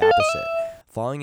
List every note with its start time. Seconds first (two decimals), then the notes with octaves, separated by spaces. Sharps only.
0.02 A4
0.11 F5
0.20 D#5
0.29 E5